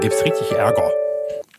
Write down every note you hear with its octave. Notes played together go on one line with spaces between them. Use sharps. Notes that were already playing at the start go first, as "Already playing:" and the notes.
Already playing: G4 A4
C#5
E5
D5